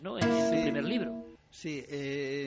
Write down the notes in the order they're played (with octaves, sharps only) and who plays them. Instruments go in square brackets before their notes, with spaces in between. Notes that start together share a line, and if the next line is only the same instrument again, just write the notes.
[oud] A#3 E4